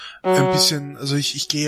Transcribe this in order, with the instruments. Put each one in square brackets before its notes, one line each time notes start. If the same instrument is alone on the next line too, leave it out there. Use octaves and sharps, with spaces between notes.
[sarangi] F#3